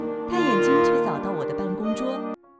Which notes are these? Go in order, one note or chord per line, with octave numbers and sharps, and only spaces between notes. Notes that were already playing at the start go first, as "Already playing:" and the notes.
Already playing: D#3 A#3 D4
D#3 A#3 D4 F4
D#3 G3 D4
G3 A#3 D4 D#5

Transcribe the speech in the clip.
他眼睛却扫到我的办公桌。